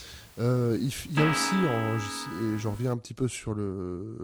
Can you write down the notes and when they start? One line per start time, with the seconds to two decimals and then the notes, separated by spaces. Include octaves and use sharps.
1.17 A#3 B3 C#4 D#4 E4 G#4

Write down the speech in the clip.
Il, y a aussi, et j'en reviens un petit peu sur